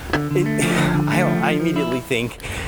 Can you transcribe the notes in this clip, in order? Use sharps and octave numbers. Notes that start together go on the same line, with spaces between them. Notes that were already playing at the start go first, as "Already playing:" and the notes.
D3
D3
A3
F3
D3
D3
A3
F3
F3
F3
E4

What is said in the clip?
In, I, I immediately think